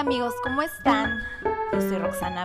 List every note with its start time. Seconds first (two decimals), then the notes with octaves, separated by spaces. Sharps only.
0.07 B4
0.46 G#6
0.86 C#4
1.04 G#6
1.45 A4
1.73 G3
2.04 C#5
2.22 G#5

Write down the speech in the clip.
amigos, ¿cómo están? Yo soy Roxana